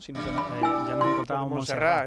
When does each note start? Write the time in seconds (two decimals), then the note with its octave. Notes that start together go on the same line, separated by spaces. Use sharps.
0.15 F#2 E3
0.38 B5
0.61 G3 D4 E4 G#5 E6
1.01 F2 G#2 E4 A#4 C6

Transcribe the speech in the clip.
sino que ya nos encontrábamos en Montserrat.